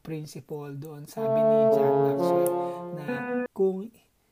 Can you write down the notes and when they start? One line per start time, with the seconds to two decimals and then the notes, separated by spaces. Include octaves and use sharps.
1.18 A3
1.72 C#3
2.18 F3
3.08 B3